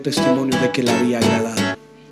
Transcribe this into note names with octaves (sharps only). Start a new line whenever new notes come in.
E3 C#4 E4
E3 C#4 E4
C#3 F#3 A3 F#4 A4
C#3 F#3 A3 F#4 A4
F#3 A3 C#4